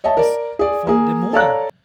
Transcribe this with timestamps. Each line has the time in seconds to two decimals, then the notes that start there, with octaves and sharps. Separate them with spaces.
0.04 C#5 D#5 E5 A5
0.17 A#4 D5
0.59 G#4 D5
0.87 A#3 G#4
1.33 A4 C#5 D5 F5 A#5 F#6